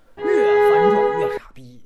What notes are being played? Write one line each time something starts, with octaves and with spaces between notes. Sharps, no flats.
G#4 B4